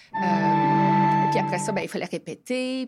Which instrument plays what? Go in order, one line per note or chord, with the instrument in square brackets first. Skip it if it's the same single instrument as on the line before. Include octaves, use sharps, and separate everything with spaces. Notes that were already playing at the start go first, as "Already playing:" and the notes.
[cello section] D3 G3 E4 [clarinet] A5